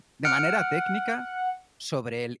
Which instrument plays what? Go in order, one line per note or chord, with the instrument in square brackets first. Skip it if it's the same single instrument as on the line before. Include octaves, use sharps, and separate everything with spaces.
[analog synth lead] F#5 [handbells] F6 C#7 D7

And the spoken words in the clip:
de manera técnica, sobre él.